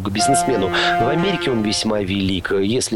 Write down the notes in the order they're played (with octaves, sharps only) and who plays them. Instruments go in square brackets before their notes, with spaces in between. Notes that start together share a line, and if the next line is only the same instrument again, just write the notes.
[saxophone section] F3 [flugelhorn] F5
[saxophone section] F3
[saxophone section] F3 [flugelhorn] F5
[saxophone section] F3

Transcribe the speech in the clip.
к бизнесмену, в Америке он весьма велик. Если